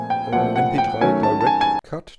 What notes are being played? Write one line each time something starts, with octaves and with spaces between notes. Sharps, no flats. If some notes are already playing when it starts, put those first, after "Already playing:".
Already playing: A#2 F3 A3 C4 G#5
G5
A#2 F3 A3 C4 F#5
F#5
G5
D#3 F#3 A3 C#4 G#5
A5
A5
G#5
G#5